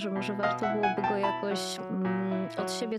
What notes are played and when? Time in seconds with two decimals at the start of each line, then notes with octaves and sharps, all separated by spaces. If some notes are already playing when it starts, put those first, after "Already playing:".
Already playing: E4
0.16 B2
0.43 B2 D#5 F5
0.63 E5 F#5
0.70 E4
0.83 F#5 G#5
0.97 B2
1.03 G5 A5
1.23 E4 A5 B5
1.51 F#3
1.78 F#3
2.05 A#2
2.31 E4
2.58 F#3